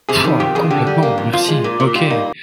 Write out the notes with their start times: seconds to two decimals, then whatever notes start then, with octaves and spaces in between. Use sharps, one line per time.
0.09 C3 G#4
0.24 D#3
0.40 F2 G4
0.55 F2 G#4
0.71 D3 G4
0.87 G3
1.03 A#3
1.18 F2
1.33 F3 F4
1.48 G#3
1.64 A#2
1.80 A#2
1.95 G3 F4
2.11 A#3 D#4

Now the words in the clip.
Oh, complètement, merci. Ok,